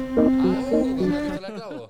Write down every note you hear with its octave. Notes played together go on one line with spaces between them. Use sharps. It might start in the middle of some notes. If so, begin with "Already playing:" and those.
Already playing: C4
A#3 D#4
F#3
A#3 D#4
F#3 D4